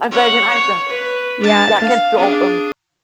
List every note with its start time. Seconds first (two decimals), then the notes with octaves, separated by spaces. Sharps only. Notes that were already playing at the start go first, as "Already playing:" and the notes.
0.11 C#5 F#5
0.49 C#5
0.89 B4
1.41 D4 A5
1.82 F5
2.16 D4 G#4